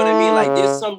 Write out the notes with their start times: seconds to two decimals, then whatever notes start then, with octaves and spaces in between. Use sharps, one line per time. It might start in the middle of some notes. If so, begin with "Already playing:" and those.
Already playing: A3
0.44 C#3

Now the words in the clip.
what I mean? Like there's some